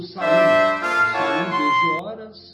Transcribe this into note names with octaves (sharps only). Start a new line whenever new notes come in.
G3 D4 C5 E5
A#3 F4 A4 F5
A#3 E4 F4 C#5 F#5 A5
C6